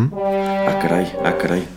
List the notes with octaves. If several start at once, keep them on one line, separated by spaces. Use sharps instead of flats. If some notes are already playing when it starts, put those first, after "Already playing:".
G3
G3 C4 D4 G4 A#4 C#5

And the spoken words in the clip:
Ah, caray, ah, caray.